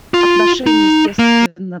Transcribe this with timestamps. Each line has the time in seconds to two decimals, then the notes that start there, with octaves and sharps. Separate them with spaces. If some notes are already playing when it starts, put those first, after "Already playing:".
0.14 F4
0.66 D#4
1.19 A#3